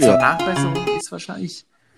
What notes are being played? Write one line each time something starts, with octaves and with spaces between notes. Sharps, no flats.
E5
G#5
F4
C#3
G#4
G#4